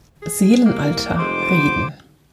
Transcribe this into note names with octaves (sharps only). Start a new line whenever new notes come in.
G#4
C2 A#3
F1 G#3 C5 D6
B3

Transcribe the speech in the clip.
Seelenalter reden.